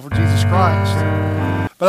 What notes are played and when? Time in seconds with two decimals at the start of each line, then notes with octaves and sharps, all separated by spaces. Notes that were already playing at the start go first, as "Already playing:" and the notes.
0.11 G1 G2 A#2
0.53 G3
0.96 D#3
1.38 F2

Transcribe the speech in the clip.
for Jesus Christ. But